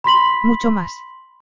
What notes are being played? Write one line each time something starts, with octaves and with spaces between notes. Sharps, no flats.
B5 C6 B6 F#7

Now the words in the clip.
Mucho más.